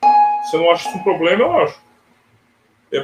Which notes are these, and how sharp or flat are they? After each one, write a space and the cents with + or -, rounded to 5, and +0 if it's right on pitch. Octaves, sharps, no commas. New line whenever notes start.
G#5 +5
G#5 +25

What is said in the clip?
Você não acha isso um problema? Eu acho. É,